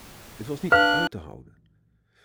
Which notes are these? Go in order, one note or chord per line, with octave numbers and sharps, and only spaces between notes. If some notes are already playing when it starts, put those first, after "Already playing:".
D4 B4 F5 F6 F#6